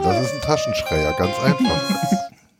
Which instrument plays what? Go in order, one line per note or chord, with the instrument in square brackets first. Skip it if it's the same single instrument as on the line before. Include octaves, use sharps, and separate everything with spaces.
[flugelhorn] C#5 [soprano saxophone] D5
[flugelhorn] D#5
[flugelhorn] C5 [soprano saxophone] G5
[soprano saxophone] F4
[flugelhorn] C#4 [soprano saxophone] G#5
[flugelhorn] F5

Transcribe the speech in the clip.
Das ist ein Taschenschreier, ganz einfach.